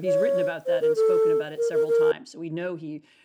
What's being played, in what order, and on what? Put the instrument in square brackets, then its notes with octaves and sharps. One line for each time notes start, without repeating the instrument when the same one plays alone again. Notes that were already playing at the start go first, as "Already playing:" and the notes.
[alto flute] C#5
C5
A#4
A4
A#4
A#4
A#4